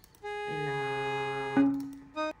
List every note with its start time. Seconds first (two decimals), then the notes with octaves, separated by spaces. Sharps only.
0.24 G#4
1.57 C#4
2.16 D#4 D#6